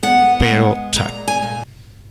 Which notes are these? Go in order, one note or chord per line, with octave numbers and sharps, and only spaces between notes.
B3 F#5
G#3
A#2 A#5
G#5
A#2